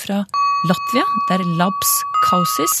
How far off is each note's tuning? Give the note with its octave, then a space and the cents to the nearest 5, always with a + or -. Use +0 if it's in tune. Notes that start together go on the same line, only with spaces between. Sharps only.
C#6 +40
D#6 +15